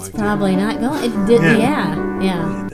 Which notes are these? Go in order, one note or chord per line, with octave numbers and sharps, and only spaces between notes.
D3
D3
D4
D4
F#4
G3
G3
D4
G3
F#4
F#4
G3